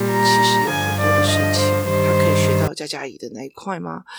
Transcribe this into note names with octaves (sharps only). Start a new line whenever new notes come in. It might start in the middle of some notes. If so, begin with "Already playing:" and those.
Already playing: A#2 G3
A#5
G2 D3 F3 G#5
D5
D#5
C5
G2 D#3 G3 C5